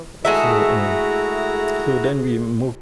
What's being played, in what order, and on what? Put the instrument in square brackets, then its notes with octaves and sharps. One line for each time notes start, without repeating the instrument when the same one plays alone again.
[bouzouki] G#3 A3 E5 [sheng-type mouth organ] E4 F#4 A#5 [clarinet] G#4